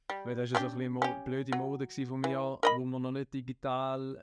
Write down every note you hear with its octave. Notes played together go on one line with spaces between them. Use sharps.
G3
C#4 D4 G4
C#4 G4
F#3
E3
A#4 D#5 B5